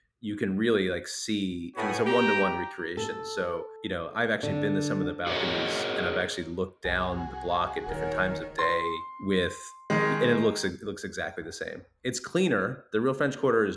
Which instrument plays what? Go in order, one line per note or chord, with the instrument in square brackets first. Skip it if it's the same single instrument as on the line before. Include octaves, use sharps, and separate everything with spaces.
[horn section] A2 A3 B3 F#4 C#5 G#5
G4 A#5
[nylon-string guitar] A4
D3
[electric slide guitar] F#4 G#4 A#4 C#5 D#5
[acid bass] C2 [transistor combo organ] F#4 G#4
[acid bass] D#1 [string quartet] D#3 C#5 [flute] A#4
[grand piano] C6
D#3 G#3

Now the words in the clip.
you can really like see and it's a one-to-one recreation so you know i've actually been to some of the balconies and i've actually looked down the block at different times of day with and it looks it looks exactly the same it's cleaner the real french quarter is